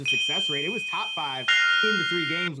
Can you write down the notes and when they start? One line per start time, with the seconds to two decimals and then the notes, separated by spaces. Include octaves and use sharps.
0.06 D#7 G7
1.48 F6 F#6 A#6 C7 F7